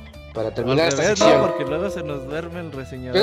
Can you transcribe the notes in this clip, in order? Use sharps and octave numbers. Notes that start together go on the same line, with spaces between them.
F3 E4 D#5 E5